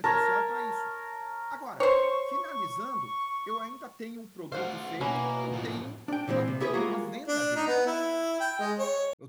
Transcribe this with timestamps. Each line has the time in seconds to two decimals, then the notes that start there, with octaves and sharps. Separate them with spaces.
0.04 A#4 C#5 A5
1.80 C5 C#5 C#6
4.52 F#4 C5 F5 F#5
5.01 B2 A#3 C#4 E4 F#4
5.52 A2 F3
6.08 D4 G5
6.28 A#2 E3 G#3 C4
6.48 C3
6.60 B3 E4 G4 G#4 B4
6.73 G3 G#3 A#3 F4 F#4 G#4
7.28 D4
7.56 D#4
7.68 B3
7.86 E4
8.40 G5
8.59 G#3
8.79 C#5